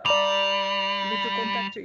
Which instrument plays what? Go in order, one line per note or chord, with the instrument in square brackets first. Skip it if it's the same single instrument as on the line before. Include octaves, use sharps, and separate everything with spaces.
[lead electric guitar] G3 [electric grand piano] D5 A#5 D6 [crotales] F7